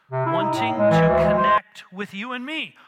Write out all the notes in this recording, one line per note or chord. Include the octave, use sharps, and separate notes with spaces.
C3
E4
D#4
A2
G#3
E3
D2
G#3
C5